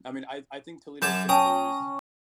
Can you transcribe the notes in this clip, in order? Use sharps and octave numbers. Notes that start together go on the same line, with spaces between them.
F#2 A5 D6 G6 G#6
C#4 G5 A5 A#5 D#6